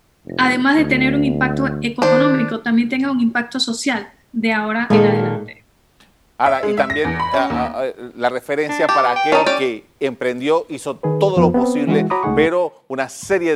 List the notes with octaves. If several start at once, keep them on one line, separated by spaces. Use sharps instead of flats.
F1
D2
D#3 D4 C5
A#2 D#3 G#3 A4
E5
G#3
E5
A#6
E2
B5
C#4
D#2
D4
G4 A5
B3
G5
C#4 D#4 A5
C#4 G4 D5 D6
D#3 G#4 B4
F2 F3 B3
B3 C4
E3 G#3 E4 F#4
F#4 C#5 A#5 B5 D6 D#6
C#2 A3 D#4 G#4 F#5 C#6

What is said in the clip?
además de tener un impacto económico, también tenga un impacto social de ahora en adelante. Y también la referencia para aquel que emprendió, hizo todo lo posible, pero una serie